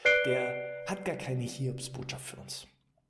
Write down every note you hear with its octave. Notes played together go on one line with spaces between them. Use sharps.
B4 D5 F#6 C7 D7 G7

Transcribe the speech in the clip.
Der hat gar keine Hiobsbotschaft für uns,